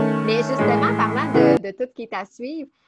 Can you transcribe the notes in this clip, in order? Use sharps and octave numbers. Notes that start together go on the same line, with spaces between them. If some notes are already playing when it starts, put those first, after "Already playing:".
Already playing: D#3 A3 C#4
A2 E3 G#3
C#3 E3 B3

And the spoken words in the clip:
Mais justement, parlant de, tout ce qui est à suivre,